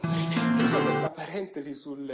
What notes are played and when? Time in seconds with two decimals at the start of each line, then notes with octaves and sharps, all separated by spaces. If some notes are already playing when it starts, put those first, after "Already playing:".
0.04 E3
0.36 A#3 C4 F5
0.59 B2 D#3 F3 B3 C4
0.71 D3 G4 C5